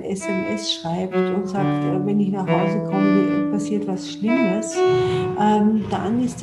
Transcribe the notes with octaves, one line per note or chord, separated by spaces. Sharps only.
E4
F#3
D3
E3
D4
E4
F#4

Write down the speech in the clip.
SMS schreibt und sagt, äh, wenn ich nach Hause komme, passiert was Schlimmes, ähm, dann ist